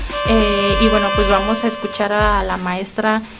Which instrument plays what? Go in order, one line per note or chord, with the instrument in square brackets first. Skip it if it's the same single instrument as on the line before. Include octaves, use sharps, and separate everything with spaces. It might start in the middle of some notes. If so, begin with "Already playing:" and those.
[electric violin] C5 D5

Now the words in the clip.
Eh, y bueno, pues vamos a escuchar a la maestra